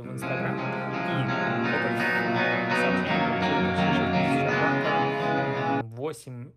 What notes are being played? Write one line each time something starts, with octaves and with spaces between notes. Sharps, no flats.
C2
C3 F3 G#3 C#4
C2
C3 F3 G#3 C#4
C2
C3 F3 G#3 C#4
C2
C3 F3 G#3 C#4
A#2
F#3 B3 D#4
A#2
F#3 B3 D#4
A#2
F#3 B3 D#4
A#2
F#3 B3 D#4
F#2
D#3 F#3 A#3
F#2
D#3 F#3 A#3
F#2
D#3 F#3 A#3
F#2
D#3 F#3 A#3
C#3
E3 G#3 B3
C#3
E3 G#3 B3
C#3
E3 G#3 B3
C#3
E3 G#3 B3